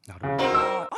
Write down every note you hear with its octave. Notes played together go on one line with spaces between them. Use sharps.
C#3
C4 D#4 F#4 A#4
E6